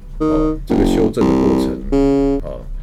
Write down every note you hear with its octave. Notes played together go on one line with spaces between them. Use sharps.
D#3
F#1
C2
C#3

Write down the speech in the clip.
哦，这个修正的过程啊，